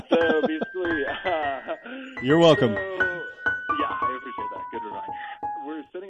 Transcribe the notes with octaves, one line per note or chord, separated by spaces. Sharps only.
G6
G6
G#6
A6
B6
A#6
B6
A#6
A#6
A#6
F#6
F#6
D6
C#6
C6
C#6
B5
B5
A#5
A5
G#5
G#5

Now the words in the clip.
So basically, uh, You're welcome. So, yeah, I appreciate that. Good reminder. We're sitting